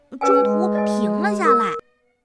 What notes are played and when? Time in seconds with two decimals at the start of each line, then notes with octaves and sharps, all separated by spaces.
0.21 C#4 B4 G5 G#5
0.40 G#3
0.75 D#5 G#5
1.45 A#4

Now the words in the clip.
中途停了下来。